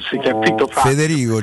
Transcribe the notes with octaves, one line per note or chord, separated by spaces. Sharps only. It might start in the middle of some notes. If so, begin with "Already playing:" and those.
C#3
C3
A2